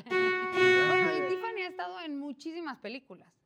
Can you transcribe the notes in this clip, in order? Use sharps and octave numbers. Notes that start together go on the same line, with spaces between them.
F#4
F#4